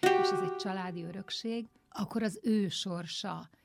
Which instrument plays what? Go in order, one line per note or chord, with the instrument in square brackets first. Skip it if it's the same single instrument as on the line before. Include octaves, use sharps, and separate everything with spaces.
[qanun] F#4 G4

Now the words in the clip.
és ez egy családi örökség, akkor az ő sorsa